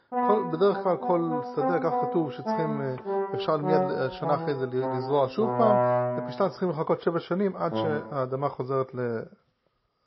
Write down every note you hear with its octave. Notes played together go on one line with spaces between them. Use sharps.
B3
G3
B3
B3
C4
B3
A3
G3
F#3
E3
C3
B2
A2